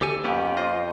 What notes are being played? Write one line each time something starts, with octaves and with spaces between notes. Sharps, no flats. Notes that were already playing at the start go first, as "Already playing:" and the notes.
D2 G4 A4 G#5
A#3 B3 C#4 G4
F4 C5 D#5